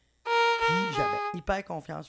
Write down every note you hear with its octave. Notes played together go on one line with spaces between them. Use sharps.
A#4
A#4
G#4